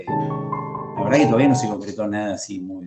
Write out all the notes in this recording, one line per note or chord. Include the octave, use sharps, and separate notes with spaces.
C3 D#3 G#3 C#4 A5
C#6
C6
C6
C3 D#3 G#3 C#4 A#5
G5
G5
F#5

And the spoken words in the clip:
Y la verdad que todavía no se concretó nada así muy.